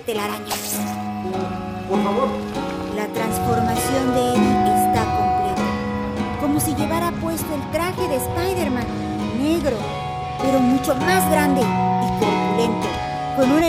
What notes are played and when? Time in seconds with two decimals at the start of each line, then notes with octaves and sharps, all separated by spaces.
0.12 G#2 G#3 C#4 G#4 D#5
0.73 G#2 G#3 B3 D#4
1.33 G#2 F#3 C#4
1.93 D#3 G#3 B3 G#4 C#5
2.54 D#3 F#3 C#4
3.15 F#2 D#3 F#3
3.75 D#3 B3 F#4 B4 D#5
4.35 G#3 B3 D#4 F#4
4.96 D#3 B3 F#4
5.56 G#3 C#4 B4 D#5
6.17 G#2 D#3 B3
6.77 G#3 C#4 G#4
7.37 G#2 F#3 C#4
7.98 B2 F#3 C#4 B4
8.58 G#2 D#3 G#3 D#4 F#4
9.19 G#3 D#4 B4 D#5
9.79 B2 B3 G#4 C#5
10.39 B2 B3 G#4 C#5
11.00 F#2 F#3 B3 F#4 D#5
11.61 B2 F#3 B3
12.22 F#3 D#4 G#4 B4
12.82 C#3 B3 G#4 D#5
13.42 F#3 D#4 G#4 B4 D#5